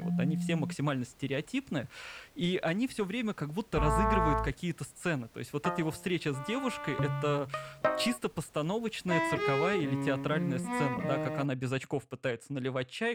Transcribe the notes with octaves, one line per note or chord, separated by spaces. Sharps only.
F3
A1 A3
F3 D#5
D4
C#3
D#5
C4 D#4 F#4 D#5
E4
G#4
C#3
F3
B3
D#3